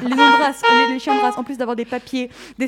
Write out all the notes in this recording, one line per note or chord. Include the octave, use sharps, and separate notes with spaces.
A#4
A#4
G#4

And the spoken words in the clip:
Les noms de race, les, les chiens de race, en plus d'avoir des papiers, des